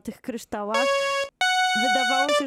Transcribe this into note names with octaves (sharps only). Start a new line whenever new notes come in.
C#5
F#5
D5